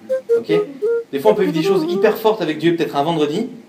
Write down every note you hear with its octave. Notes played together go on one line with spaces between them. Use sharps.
C5
A#4
G#4
G#4
A#4
C5
G#4
D4
D#4
G4
D#4
F4
G4
G#4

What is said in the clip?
Ok? Des fois, on peut vivre des choses hyper fortes avec Dieu, peut-être un vendredi,